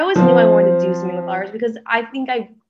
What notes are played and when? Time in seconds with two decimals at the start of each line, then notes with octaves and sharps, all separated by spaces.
0.16 F3 C4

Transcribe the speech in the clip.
always knew I wanted to do something with flowers because I think I